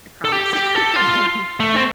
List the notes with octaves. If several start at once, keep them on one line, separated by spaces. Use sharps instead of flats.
A4
G4
G4
A4
F4
A3
C4